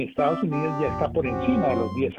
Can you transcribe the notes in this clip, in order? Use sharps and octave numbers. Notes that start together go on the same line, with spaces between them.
C4 C#4 D5 E5
D4 G4
G#1 E2 A#2
C4 C#4 F#4 G4
F#2 C6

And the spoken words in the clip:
Estados Unidos ya está por encima de los 10